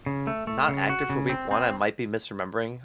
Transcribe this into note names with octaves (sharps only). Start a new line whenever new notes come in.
C#3
A3
A3
C#3
F#4
C#3
C4
C4